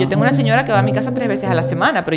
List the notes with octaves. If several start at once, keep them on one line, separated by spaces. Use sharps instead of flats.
D3
C#3
B2
C3
B2
C3
B2
C3